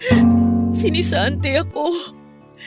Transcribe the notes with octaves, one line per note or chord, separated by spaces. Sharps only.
F#2 A#3 C4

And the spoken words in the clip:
sinisante ako.